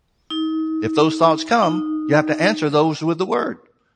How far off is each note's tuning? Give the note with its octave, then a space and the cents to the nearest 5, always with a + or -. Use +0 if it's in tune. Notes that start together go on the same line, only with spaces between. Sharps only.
D#4 +35
D#4 -10